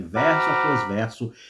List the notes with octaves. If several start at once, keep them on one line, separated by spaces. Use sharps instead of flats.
C4 F#4 A#5 B5 D6 F6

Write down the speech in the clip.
Verso após verso,